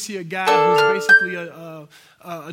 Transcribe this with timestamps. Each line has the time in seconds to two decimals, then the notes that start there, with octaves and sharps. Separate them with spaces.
0.46 A#3 D4 A4 E6
0.78 F6
1.09 G6